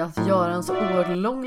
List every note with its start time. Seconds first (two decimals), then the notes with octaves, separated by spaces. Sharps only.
0.17 A2 D#4
0.68 F4 F#4 D5 E5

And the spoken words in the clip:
att göra en så oerhört lång